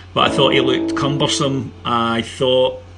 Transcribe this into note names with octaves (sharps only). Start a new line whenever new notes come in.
E3 A3 C#4 D#4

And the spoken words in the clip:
But I thought he looked cumbersome. I thought